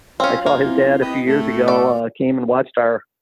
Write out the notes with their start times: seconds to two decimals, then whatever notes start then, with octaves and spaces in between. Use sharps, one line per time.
0.20 F#2 C4 C#4 F4 C#5 F5
0.46 A#3
0.66 C4 E4
1.02 G4 B4 D#5
1.27 A2 A3
1.68 D5 F#5 C#6 E6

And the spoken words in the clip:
I saw his dad a few years ago. Uh, came and watched our